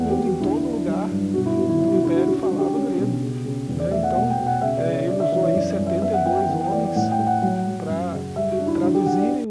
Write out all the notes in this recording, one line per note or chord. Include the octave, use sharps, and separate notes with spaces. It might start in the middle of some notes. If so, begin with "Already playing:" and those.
Already playing: E2 F#5
G4
E2
F#4
D3 E4
D4
F#3
G2
B2 F#4
E4
B2 F#4
E4
D3 E4
F#4
D3 E4
F#4
C#4 F#4
F#4
D3
G4
C#4
B2
C#3
C#3
E2
D5
A3 E5
F#5
B2 F#5
G5
B2
F#5
C#3 E5
D5
C#3
C#5
D4 D5
E5
E3 E5
C#5
F#2 D5
D5
F#2
E5
B3 E5
F#5
B3 G5
G5
E3 F#5
G5
E3 D5
D5
A2 F#5
G5
A2
F#5
F#3 F#5
F#3
F#2
C#3
G3 E5
F#4
D4
E4
D3 F#4
G4
D3 F#5
D5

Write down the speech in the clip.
mundo, em todo lugar do império, falava grego. Né? Então, é, ele usou aí 72 homens para traduzirem